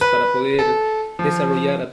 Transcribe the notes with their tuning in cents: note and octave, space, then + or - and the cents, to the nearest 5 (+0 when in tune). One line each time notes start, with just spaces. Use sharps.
B4 -15
A4 -20
F3 -15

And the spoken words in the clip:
para poder desarrollar a